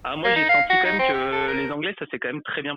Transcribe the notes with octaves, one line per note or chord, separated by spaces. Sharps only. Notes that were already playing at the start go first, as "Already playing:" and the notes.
A#3
D#4
F5
F#4
D#4
C4
G4
A4
A#4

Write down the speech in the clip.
Ah, Moi, j'ai senti quand même que les Anglais, ça s'est quand même très bien